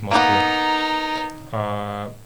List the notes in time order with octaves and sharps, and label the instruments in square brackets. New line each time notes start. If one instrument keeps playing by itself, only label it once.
[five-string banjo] A#3 B3 [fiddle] D#4 [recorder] A#5